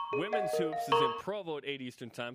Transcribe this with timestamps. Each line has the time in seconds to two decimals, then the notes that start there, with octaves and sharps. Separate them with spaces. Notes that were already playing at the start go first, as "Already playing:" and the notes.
Already playing: A#5 C#6
0.13 G#4
0.33 D#5 F#5
0.53 A#4
0.73 F5
0.92 A#4 A#5 C#6